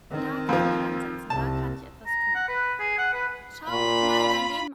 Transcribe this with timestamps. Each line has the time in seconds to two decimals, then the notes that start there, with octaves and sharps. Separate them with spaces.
0.11 D#3 C4
0.49 F2 F3
1.30 C2 A5
2.06 A#5
2.35 F#5
2.48 B4
2.80 G#4
2.98 F#5
3.14 B4
3.68 A#2 F4 B5